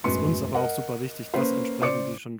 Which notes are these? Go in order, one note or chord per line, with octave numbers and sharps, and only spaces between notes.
E1 A1 F#2 B4 C6 C#7
A#4 D#5 F#5
A#3 C#4 B4 C5
C#3 C5 D5 D6 C#7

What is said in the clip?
ist uns aber auch super wichtig, das entsprechend, wie schon